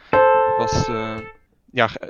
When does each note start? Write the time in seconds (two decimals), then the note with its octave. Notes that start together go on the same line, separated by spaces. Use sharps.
0.13 A4 C5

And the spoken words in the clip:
was, ja,